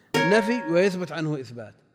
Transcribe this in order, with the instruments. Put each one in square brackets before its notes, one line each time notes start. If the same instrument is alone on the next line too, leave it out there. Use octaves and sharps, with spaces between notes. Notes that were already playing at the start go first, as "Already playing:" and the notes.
[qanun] A#4 C#5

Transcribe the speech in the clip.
نفي ويثبت عنه إثبات.